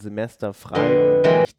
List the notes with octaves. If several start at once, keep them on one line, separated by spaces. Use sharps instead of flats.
F2 D3 B3 D#5 C6
C3 E3 F#3 G#3 A#3 C4